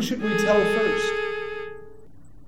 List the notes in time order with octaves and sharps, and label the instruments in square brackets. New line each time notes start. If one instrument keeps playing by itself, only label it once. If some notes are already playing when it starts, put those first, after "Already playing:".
[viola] G#4 A4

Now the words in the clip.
should we tell first?